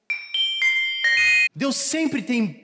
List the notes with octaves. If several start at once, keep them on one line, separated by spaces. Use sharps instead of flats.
D7
G7
C7
A#6
D#7